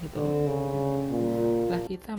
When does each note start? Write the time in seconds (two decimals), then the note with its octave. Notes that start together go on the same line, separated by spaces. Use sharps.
0.16 D3
0.47 C#3
1.10 A#2